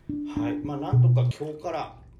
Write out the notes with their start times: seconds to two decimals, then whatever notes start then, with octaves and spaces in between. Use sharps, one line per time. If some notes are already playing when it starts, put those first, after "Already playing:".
0.09 D4
0.37 D4
0.64 D4
0.93 B2